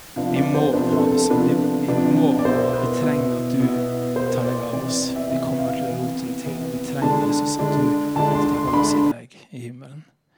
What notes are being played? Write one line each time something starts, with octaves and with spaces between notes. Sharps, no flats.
C3 F3 B3 D4 F5
D5
C5
C3 F3 B3 D4 B4
A4
A4
C3 F3 B3 D4 B4
C3 F3 B3 D4
D5
B2 B3 E4 C5
B4
B2 B3 E4
B2 B3 E4
B2 B3 E4 C5
D5
C3 E3 B3 D5
D5
E5
C3 E3 B3 E5
F5
C3 E3 B3
C3 E3 B3
D3 G#3 D4 A5
D3 G#3 D4
D3 G#3 D4 A5
C6
C6
C6
D3 G#3 D4 B5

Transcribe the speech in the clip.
vi må ha det sånn. Vi, vi, må, vi trenger at du tar deg av oss. Vi kommer til å rote det til, og vi trenger Jesus at du alltid holder oss i deg i himmelen.